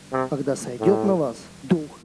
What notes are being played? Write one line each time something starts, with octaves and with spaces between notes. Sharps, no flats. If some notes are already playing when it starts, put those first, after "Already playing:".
C3
A2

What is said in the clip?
когда сойдет на вас Дух